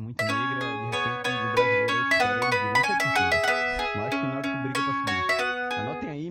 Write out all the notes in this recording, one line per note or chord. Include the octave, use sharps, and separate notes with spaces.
E5
C#4 C#5
G#4
B3 C#5
B3 C#5
C#4 B4
C#4 C#5
E5
B3 F#5
C#6
B3 B5
B5
C#4 G#5
E5
G#4 F#5
E5
F#5
B3 E5
G#4
C#4
C#4
C#4 C#5
F#4 C#5
E5
B3 F#5
G#4